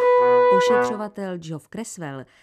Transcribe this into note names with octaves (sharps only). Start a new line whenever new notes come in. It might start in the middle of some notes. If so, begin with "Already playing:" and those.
Already playing: B4
B2 B3
B2 B3